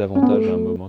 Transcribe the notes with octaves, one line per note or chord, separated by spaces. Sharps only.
C#4
B3
A3